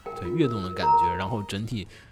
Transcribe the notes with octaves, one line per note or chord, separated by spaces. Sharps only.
A#4 G5
F4
A#4
A#4
A#4 A#5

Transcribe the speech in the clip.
对跃动的感觉，然后整体，